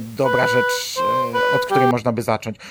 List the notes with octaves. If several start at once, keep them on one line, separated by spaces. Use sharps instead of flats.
B4
C5
B4
G4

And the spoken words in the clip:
dobra rzecz, yy, od której można by zacząć.